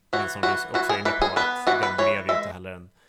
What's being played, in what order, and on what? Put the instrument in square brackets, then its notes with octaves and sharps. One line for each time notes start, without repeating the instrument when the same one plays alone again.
[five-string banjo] E3 F#4
E3 F#4
E3 F#4
G#4
E3 B4
G#4
B3 B4
E3 F#4
B4
E3 C#5
G#3 E5